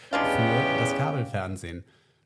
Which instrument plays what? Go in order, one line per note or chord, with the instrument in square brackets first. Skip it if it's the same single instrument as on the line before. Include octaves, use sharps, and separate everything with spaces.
[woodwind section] E2 B3 [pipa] G#3 D4 F4 [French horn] C#4 [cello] G4 G5